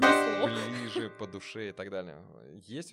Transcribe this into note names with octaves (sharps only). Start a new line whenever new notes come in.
D4 G4 C5 D#5 F#5